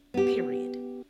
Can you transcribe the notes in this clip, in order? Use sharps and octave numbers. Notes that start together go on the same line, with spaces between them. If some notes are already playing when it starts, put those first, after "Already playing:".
B3 G4